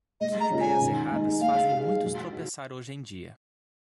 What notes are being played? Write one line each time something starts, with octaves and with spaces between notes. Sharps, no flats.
G#3 D#5
A#5
C#4 F4 G#4
G#5
D#3
G#3 D#4
G#3 F5
D#4 G#4
F#3
F#4